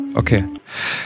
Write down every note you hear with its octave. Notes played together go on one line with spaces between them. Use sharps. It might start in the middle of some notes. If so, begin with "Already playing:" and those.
Already playing: C#4
D#2
D4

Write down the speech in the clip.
Okay.